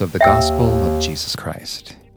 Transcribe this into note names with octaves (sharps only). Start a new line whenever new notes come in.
D#2 E5 G5 E6